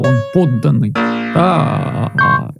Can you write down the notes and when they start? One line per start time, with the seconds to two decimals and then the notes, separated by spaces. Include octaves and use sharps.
0.04 C#5
0.95 A#1 A#2
2.18 C6 C#6 G6